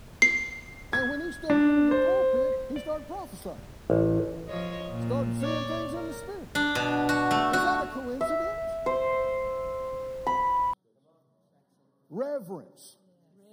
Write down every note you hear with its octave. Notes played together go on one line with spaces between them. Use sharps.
C7
G#6
D4
C5
D5
A1
F3 C#5 D#5
A#2
C#5 D5
A#4
D4
B2
F#4
A3
F#4
E5
C5
B5